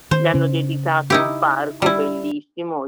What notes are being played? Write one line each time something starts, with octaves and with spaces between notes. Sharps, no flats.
D#3 C5
C#3 C#4
D#4 E4 G4
G3 E4